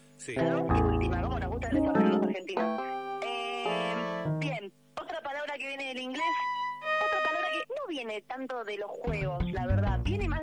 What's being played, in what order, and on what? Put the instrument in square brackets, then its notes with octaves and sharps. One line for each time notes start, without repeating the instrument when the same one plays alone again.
[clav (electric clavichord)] C3 E3
A1 E2 G#4
[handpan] C#4 D#4
[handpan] F#3 G#3 A3 [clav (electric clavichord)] A4
[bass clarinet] A3 [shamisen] E4 F#4 B4 [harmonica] G5
[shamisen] C4 [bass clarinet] G4
[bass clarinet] F3 [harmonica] A3 E4 D5 [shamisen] G#4
[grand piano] D#3
[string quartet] B5
D#5
[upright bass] D#2
D3
F3
B2
G2
A#1
G2
F#1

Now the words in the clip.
Sí. La dos y última, ¿cómo nos gusta el desorden a los argentinos? Eh, bien, otra palabra que viene del inglés, otra palabra que no viene tanto de los juegos, la verdad, viene más